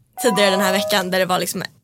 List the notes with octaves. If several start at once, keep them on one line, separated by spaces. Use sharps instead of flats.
F#5
B5
D6
G5
D#5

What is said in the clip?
tidigare den här veckan där det var liksom